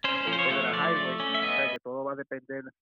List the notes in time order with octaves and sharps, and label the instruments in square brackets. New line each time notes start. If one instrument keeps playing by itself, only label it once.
[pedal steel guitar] C#4 C5
F3
C5
C#5
A3
F3 D5
A3
C#4
E5
B3 D#5